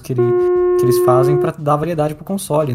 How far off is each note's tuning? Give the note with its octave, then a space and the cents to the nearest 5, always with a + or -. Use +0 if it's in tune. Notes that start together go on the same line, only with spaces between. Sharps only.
F4 +45